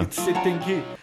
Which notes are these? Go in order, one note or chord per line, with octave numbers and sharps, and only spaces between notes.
F#3 A3 F4
F2 D4 C#5 F#5 A5 A#5
B1 F#3 G5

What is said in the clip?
tem que- Você tem que.